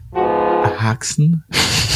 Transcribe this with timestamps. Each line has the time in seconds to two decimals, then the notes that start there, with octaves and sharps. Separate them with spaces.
0.14 G#2 F3 G#3 B3 F#4
0.44 F4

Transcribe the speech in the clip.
Haxen.